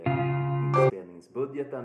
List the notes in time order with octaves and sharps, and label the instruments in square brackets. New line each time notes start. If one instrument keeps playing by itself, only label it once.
[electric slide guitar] C#3 F4
[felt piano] G4 C5 D6